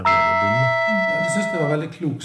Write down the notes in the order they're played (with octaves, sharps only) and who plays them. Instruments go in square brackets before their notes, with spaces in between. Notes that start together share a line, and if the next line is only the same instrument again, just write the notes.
[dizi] E5 [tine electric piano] A#5 E6 C7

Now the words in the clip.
allerede i bunnen. da. Ja, det syns jeg var veldig klokt